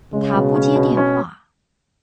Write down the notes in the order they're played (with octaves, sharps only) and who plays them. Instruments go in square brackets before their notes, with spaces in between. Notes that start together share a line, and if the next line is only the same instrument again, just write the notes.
[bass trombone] C#3 [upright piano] G#3
[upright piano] B2
C#4
B2
C#4